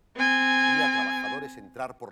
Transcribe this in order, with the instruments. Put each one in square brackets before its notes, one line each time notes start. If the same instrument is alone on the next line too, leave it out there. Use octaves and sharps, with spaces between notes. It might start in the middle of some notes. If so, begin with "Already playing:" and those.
[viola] C4 G#5